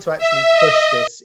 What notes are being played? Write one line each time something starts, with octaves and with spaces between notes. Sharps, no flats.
E5
D#5